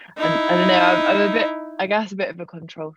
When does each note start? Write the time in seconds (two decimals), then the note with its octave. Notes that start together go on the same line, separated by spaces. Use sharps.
0.18 D#4 E4